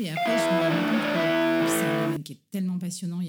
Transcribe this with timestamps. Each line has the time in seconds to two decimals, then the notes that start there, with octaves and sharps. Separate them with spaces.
0.17 F5
0.25 E2 E4 E5
0.61 E5
0.70 E3 A3 D4 D5
0.93 C#5
1.04 D5
1.15 E2 E4 E5
1.60 E3 A3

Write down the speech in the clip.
Et après, je me rends compte que c'est un domaine qui est tellement passionnant, il